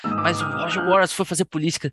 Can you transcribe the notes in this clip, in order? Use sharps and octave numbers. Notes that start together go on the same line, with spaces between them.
G#2 D#3 G#3 E6
D#6
D6 E6
D#6 F6
F#6
F3 F6 G6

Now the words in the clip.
mas o Roger Waters foi fazer política.